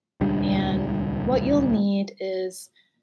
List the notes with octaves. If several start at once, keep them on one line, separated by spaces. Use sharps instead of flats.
D#1 C#2 G3 D4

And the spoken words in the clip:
And what you'll need is